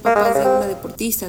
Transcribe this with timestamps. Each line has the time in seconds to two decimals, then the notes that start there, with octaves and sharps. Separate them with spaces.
0.06 A#3
0.15 G#3
0.25 A#3
0.35 C#3
0.44 C4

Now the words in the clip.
papás de una deportista,